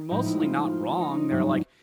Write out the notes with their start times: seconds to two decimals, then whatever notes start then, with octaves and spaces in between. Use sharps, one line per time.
0.10 A2 F3 G#3 D#4
0.26 E4
0.41 F4
0.55 F4
1.01 D#4
1.31 G2 D3 F#3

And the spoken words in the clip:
mostly not wrong. They're like,